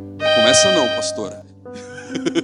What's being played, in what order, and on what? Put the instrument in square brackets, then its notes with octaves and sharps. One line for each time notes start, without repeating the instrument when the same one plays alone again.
[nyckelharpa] D#5 G5